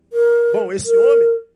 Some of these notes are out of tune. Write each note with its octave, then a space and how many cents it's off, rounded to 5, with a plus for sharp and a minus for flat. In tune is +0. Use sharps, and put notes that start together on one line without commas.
A#4 +20
A#4 -10